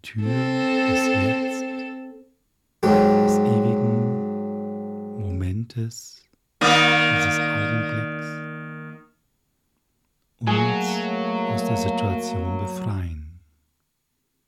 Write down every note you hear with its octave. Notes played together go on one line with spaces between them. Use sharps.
C4 A4
G#2 F#3 G4
D#3 A#3 D5
F#3 A3 A#3 G#4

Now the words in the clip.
Tür des Jetzt, des ewigen Momentes, dieses Augenblicks uns aus der Situation befreien.